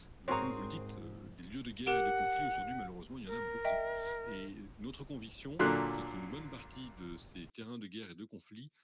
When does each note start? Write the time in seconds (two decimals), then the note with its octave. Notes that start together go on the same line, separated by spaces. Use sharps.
0.28 G#2 C4 F#4 G#4 A#4 C#5 A#5
1.86 G4 A#4 F#5 D7
3.27 A#4
3.65 D#5 E5 G5
5.59 A#2 D3 F#3 C6 F#6